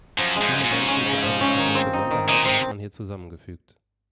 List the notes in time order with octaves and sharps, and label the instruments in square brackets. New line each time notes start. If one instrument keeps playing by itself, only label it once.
[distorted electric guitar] F#2 [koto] F3
[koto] G#3
[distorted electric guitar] F#2
[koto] G#3
[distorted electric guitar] G#2
[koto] C#4
C#4
C#3
F3
C#4
D#3
C4
D#4
D#3
[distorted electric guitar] A#2 [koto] D#4
[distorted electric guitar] C3 [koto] C4